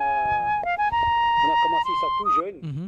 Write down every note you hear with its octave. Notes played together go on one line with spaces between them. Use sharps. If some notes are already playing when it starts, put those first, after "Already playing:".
Already playing: G#5
F5
G#5
A#5
C6
D#6